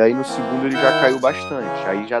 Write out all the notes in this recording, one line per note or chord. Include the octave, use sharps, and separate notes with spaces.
C#4
E3 A#3 C4
D#3 E4 F#5 E6 G6
F#2 D#6
C#3 E3 C#4